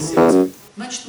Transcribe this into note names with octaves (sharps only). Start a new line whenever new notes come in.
E2
F#2